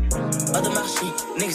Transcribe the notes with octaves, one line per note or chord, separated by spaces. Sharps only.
C3 D#3 G#3 A#3 C4
B3 C#4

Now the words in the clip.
Hors de marché, niggas